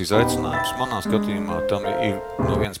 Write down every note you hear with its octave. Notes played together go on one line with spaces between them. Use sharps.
D#1 B3 D#4 G4 B4 B5
E5 G5 B5 E6 A6
G#3 D4
C5
A4 A#4 C5 E5 F5
D#1 C3 A3 G#4 C5 C6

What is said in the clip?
izaicinājums. Manā skatījumā tam ir no vienas